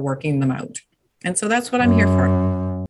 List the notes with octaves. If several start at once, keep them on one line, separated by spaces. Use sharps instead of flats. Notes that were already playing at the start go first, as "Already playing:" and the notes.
F#2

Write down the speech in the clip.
working them out. And so that's what I'm here for.